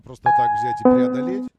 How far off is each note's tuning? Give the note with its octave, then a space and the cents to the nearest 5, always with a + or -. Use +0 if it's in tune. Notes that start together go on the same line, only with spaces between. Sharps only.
G#5 +5
B3 +40